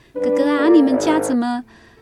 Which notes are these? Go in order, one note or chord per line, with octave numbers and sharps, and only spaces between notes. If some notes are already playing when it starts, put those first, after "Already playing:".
G2 D4 B4
A#3 F#4 A4 A#4 D5
G#1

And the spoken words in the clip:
哥哥啊，你们家怎么